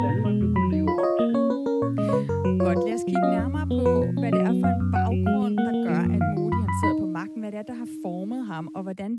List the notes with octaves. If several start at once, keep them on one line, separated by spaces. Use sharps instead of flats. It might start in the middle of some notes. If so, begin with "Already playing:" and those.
Already playing: G#2 B3 A#5
B2
G#3
F2
F#3 B5
D#4
F4 B5
C#5
F4 D#5
A#3 D#5
C#4 C#5
C#4 B4
C#4 A#4
A#2 C#5
G#3 D#5
C#5
C#3 B4
F#2 A#4
F#3 B4
F4 C#5
F4 B4
F4
F#3
F5
C#4 D#5
F2
F2
B3
F3 B4
B2
C#4
F#3 D#5
B3
F#2 F5
F#2
F#3 F#5
F#3
G#3 F5
G#3
A#3 F#5
A#3
F3
F#2
D#3 F5
F4
F#2 B5
F#2 B5
D#4 B5